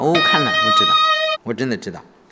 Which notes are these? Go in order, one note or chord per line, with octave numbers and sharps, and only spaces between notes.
D#5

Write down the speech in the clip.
我看了，我知道。我真的知道，